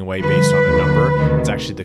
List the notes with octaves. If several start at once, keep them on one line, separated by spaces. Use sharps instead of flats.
G2 D3 F3 B4
D#2 D3 F3
D2 C3 D#3